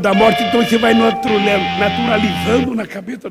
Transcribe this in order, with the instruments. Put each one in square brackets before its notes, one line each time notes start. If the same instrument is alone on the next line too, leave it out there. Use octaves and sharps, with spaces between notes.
[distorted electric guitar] C#5 D5 [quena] F5
[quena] G5
[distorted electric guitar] F2 C4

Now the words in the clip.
da morte, então isso vai naturalizando na cabeça